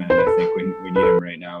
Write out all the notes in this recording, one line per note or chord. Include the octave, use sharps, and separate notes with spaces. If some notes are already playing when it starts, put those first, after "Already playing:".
C5
B4
A4
B4
A4